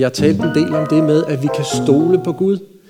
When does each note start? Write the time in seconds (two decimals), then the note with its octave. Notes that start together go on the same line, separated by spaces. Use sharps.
0.18 G2 A#2 D#3 G3
0.39 A#3 A#4 D#5 F#6
0.71 C5 D#5 E5 B5
1.47 A#4 C5 E5 G5
1.70 B2 G#4 F5
2.00 F#4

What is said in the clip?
jeg talte en del om det med, at vi kan stole på Gud.